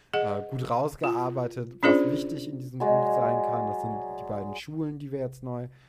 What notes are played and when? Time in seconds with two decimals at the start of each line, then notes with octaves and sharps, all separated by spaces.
0.13 G#4 D#5 F#5
1.04 F4
1.83 C#4 D4 F4 G#4 C5 D5
2.80 F#3 G#3 D5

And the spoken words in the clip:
äh, gut rausgearbeitet, was wichtig in diesem Buch sein kann. Das sind die beiden Schulen, die wir jetzt neu